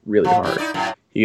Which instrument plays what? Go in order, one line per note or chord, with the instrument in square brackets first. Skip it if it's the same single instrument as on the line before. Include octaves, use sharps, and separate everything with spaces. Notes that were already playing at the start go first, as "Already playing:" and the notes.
[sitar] F3
E3 E4 G4
D#4 E4 D5
F#2 A2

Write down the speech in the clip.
really hard. He